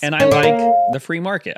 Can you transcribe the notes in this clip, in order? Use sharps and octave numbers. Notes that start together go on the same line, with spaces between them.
C#4
D3
A#3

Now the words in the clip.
and I like the free market.